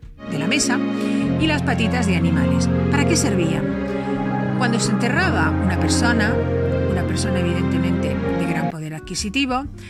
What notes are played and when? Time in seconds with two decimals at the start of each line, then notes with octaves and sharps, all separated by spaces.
0.16 A#2 G#3 C#4 D#5
1.15 F2 C3 F3 C4
1.64 C#5
2.13 F2 C3 F3 A#3 C5
2.62 G#4
3.11 C3 G3 C#4
3.61 G#4
4.10 C3 D#3 G3
5.08 F2 C#3 F3 C4 D#4
5.57 G#4
6.07 F2 C3 D#3 A#3 A#4
6.56 C5
7.05 F2 C3 G3 C4 C5
8.04 C#3 F3 A#3 C#4 A#4